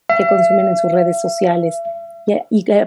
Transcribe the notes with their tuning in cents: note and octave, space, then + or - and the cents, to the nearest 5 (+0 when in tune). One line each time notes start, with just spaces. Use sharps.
E5 +40